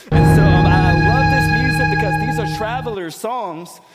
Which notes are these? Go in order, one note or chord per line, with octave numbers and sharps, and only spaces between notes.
F1 A#1 F#2 D#3 G#5